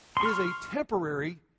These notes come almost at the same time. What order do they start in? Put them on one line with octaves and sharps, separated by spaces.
C6 C#6 F6